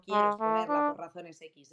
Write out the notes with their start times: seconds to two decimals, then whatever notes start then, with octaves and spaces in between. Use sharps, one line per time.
0.12 G#3
0.41 A3
0.69 D4